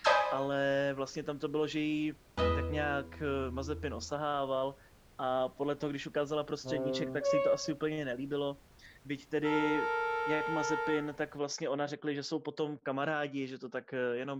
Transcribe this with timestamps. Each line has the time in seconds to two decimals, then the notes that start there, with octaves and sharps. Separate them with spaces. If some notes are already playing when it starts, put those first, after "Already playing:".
0.04 C5 D5 G#5 B5 D#6 G6
2.37 E2 E4 B4 D#5 E5
6.65 C3
7.22 C#5
9.44 A4 A#4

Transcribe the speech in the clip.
ale vlastně tam to bylo, že jí tak nějak eh, Mazepin osahával a podle toho, když ukázala prostředníček, tak se jí to asi úplně nelíbilo. Byť tedy jak Mazepin, tak vlastně ona řekli, že jsou potom kamarádi, že to tak eh, jenom